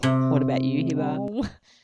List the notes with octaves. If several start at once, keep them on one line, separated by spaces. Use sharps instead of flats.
C3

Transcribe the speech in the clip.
What about you, Hiba? Oh.